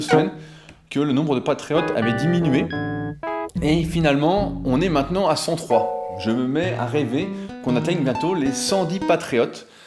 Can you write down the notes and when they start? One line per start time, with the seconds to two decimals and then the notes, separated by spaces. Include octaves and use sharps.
0.09 D#3 A#4 F#5
1.75 D#3 G#4 B4 C#5 G#5
2.02 C2 G4 D5 F#6
2.41 F2 E3
2.70 A1 D3 G#6
3.23 E4 G#4
3.55 D#1 C2 E3 F#3
4.37 F#1 B2 F3 C#4
5.70 A#4 C5 C#5 F#5 A5
6.63 A#2
7.22 G3
7.49 B3
7.69 D#3
8.15 A5
8.46 B3
8.69 B4
9.02 D#4